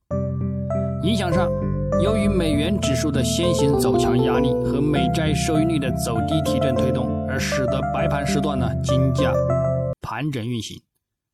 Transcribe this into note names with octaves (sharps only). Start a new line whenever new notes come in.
F2 C3 G3 D5
F2 C3 G3
F2 C3 G3 E5
F2 C3 G3
A1 G2 D3 G3 C5
A1 G2 D3 G3
A1 G2 D3 G3 D5
E5
A1 G2 D3 G3
E2 B2 A3
E2 B2 A3 E5
E2 B2 A3
E2 B2 A3 C5
A4
C2 B2 B3 G4
G4
F4
C2 B2 B3 G4
A4
C2 B2 B3 B4
C2 B2 B3
D2 C3 E3 G3 F5
D2 C3 E3 G3
D2 C3 E3 G3 E5
D2 C3 E3 G3
F2 D3 A3 D4 F5
E5
F2 D3 A3 D4 C5
E5
F2 D3 A3 D4 C5
F2 D3 A3 D4
D2 D3 G3
D5
D2 D3 G3 E5
F5
D2 D3 G3 E5
D2 D3 G3
E2 C3 F3
E2 C3 F3 D5
E2 C3 F3 C5
D5
E2 C3 F3 E5
E5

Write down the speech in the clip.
影响上，由于美元指数的先行走强压力和美债收益率的走低提振推动，而使得白盘时段呢金价盘整运行。